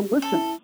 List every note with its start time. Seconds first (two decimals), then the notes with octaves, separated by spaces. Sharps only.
0.13 C#4
0.22 A4
0.33 E4